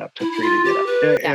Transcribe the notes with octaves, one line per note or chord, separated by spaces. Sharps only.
E4
E4
F4
G4
B4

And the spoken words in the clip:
up to three to get him. Yeah.